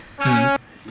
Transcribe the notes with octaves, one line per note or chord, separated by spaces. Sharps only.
C#4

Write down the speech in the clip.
Mm.